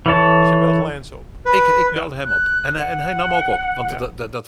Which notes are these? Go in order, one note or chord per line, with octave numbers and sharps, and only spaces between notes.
E3 A4 C#5 A5
B4
F#6
F#5